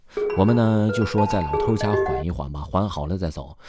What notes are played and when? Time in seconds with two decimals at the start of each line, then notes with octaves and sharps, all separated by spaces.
0.17 G#4
0.30 B5
0.49 A#5
0.89 B4
1.02 B5
1.18 A5
1.30 B5
1.53 G#4
1.81 D#5
1.93 G4
2.06 F#5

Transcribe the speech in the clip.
我们呢就说在老头家缓一缓吧，缓好了再走。